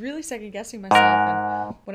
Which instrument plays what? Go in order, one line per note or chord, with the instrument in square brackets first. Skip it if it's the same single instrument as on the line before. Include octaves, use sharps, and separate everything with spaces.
[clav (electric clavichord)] G#2 A#4 [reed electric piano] F#5 G#5 F#6